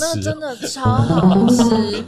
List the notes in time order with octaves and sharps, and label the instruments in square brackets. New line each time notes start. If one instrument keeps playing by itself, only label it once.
[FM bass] A2
A#2
E3
F#3
G3
A#3
B3
A#3
A3